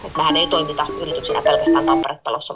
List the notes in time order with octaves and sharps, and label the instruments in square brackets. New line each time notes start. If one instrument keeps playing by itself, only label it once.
[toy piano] C#6
D4
G#4
G4
B4
A4
D#5
E4
G5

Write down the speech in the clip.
Et mehän ei toimita yrityksenä pelkästään Tampere-talossa,